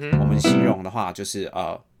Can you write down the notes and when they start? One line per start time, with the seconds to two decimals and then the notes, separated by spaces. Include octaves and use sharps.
0.13 D2
0.44 C3 G3 B3 E4